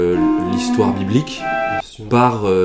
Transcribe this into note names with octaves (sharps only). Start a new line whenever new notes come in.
D#4 F4
B3
C4
E5 G5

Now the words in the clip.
l'histoire biblique? Par